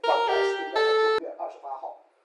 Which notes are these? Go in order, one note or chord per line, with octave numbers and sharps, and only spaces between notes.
A#4
G4
A4